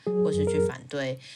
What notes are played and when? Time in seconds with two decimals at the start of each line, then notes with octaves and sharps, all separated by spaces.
0.07 F#3 G#4
0.33 F#2
0.47 A#4